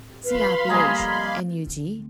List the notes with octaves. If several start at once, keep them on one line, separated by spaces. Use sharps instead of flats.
B4 F5 B5 C6
G3 A#3 D#5 G#5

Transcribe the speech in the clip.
CRPH, NUG,